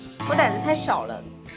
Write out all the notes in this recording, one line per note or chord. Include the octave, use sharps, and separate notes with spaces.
A2
C#3
F#3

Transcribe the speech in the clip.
我胆子太小了，